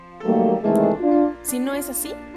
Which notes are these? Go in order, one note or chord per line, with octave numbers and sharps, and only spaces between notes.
D#3 F#3 G3 A3 A#3
C3 D#3 E3 G#3 A3
D4 F4